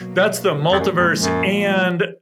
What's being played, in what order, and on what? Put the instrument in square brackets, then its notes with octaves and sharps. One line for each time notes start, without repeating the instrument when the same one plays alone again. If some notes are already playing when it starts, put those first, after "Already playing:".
Already playing: [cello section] B2 F#3 A#3
[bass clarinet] F2
[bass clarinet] F#2 [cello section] A#2 F3 G#3
[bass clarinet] F2
F#2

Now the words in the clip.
That's the multiverse and